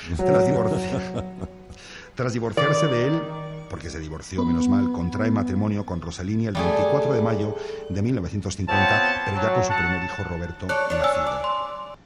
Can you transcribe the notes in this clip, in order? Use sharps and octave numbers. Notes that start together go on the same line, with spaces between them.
F#3
D#3 D5
B3
G3 A3 G#4
B3 C4 F4 C#5 G5 A5
F#3
F#5 A5
A4 C#5 D5 F#6
D4 C#5
G#5 E6
D5
C6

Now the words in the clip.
Tras, divorci- Tras divorciarse de él, porque se divorció, menos mal, contrae matrimonio con Rossellini el 24 de mayo de 1950, pero ya con su primer hijo Roberto nacido.